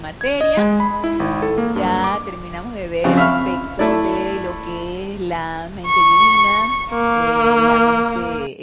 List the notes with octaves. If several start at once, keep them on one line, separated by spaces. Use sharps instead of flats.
G#6
D#5
G#3
B5
E4
G#1
A4
A#3
G2
D6
F2 C#3 C4
E5 F5 B5 C#6 F6
A3 E4 D5
C#6
A#3